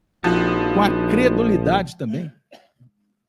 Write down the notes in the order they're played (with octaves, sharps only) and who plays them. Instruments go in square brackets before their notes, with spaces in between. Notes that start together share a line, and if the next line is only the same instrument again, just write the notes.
[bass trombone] A#1 [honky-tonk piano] F3 [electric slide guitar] D#4 F#4